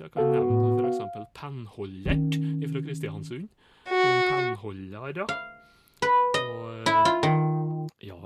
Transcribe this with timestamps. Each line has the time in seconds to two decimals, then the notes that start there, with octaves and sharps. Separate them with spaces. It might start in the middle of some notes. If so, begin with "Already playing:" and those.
0.17 C#3 B3 F#4 A4 F5
0.50 A2
0.84 F5
2.06 D#3 C#4
3.89 F#4
5.29 F5
6.02 B4
6.34 D#5
6.86 E4
7.05 F4
7.23 D#3